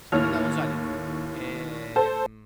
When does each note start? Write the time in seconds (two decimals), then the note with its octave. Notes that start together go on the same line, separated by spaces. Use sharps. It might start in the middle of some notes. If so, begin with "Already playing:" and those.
0.12 D#2 A2 C#5 F6
1.96 A4 C5 A5